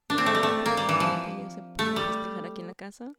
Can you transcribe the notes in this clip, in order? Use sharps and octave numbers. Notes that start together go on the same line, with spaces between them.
D4
C4
A3
G3
A3
A#3
G3
E3
F3
A3
G3